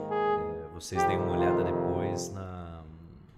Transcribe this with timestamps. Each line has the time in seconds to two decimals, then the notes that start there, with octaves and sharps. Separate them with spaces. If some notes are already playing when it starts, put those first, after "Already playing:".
Already playing: G#2 D#3 A#3
0.09 G#4
0.93 F2 C3 D#3 G4
1.35 F4